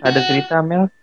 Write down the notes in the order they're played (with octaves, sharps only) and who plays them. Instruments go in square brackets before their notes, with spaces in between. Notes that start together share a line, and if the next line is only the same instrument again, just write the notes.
[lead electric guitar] F#4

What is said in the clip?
ada cerita Mel?